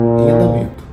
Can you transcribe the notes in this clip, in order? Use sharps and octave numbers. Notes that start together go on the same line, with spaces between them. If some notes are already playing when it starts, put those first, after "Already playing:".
Already playing: A#2